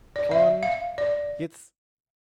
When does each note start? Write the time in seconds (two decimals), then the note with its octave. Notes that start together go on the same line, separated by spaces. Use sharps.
0.16 D5
0.31 E5
0.63 F5
0.98 D5